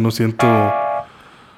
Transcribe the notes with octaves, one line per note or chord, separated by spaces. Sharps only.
D5 E5 F5 G#5 C#6 D6